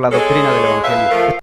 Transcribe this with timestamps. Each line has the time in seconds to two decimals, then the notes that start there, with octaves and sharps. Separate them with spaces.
0.12 G#3 A4 C#5
0.83 F2 B4 E5 F5
1.10 F3 A3 A#4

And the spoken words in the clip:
la doctrina del Evangelio, está